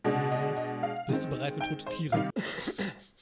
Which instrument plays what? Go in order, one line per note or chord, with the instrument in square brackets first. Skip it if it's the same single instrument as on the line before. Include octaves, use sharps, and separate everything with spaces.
[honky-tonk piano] B2 G#3 D4
D#5
D#5
F5
D#3 G#3 C4
G5
C5
C3 D#3 G3 F5